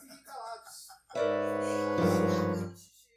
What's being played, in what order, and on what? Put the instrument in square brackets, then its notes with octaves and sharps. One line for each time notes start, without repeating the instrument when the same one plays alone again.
[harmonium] G#2 B4 C#5 [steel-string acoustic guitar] A#4 D5 E5
[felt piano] G2 F3 [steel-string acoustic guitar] D4 A4 A#4